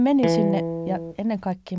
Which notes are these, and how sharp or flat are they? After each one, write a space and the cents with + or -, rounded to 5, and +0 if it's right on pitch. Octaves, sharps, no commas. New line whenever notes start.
E3 +15